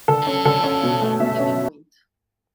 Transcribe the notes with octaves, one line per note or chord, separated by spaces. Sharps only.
D3 A4
C#4
D3 A4
C#4
B2
A3
B2 E5
C#4